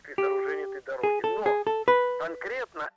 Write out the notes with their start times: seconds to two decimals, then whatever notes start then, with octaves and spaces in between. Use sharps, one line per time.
0.18 G4
1.04 G#4
1.24 A4
1.46 G#4
1.67 A4
1.88 B4